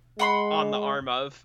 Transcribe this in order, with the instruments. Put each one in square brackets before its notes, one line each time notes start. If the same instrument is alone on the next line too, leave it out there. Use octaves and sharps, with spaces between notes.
[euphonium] G#3 [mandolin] F#5 B5 C6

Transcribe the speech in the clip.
on the arm of.